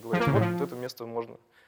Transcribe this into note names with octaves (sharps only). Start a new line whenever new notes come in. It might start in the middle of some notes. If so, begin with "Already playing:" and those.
F3
A#3
C#3
A2
F3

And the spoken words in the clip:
говорит, вот, вот это место можно.